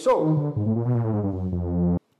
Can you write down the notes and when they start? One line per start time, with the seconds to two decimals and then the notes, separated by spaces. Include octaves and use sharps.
0.18 D#3
0.37 D3
0.56 G#2
0.66 A2
0.76 A#2
0.85 B2
0.95 A#2
1.04 A2
1.13 G#2
1.23 G2
1.33 F#2
1.52 F2